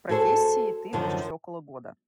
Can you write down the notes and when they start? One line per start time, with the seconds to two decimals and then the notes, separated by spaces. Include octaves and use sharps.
0.09 F#4 G#4 A4 B4 C5
0.93 F#2 D3 D#3 F3